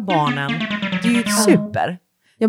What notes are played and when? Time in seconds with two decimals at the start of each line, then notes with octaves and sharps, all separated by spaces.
0.10 D#4
0.27 B3
0.49 A#3
0.60 A3
0.70 G#3
0.82 G3
0.92 F#3
1.04 F#3
1.14 G3
1.26 G#3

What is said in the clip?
barnen. Det är ju super. Ja,